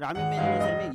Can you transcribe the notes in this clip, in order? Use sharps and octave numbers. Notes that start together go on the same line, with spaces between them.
G#1 F#5
G2 E3 G#3 F5
E1 D#5